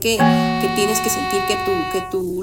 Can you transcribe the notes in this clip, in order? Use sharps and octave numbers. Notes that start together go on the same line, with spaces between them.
E3 A#3 F#4 G#5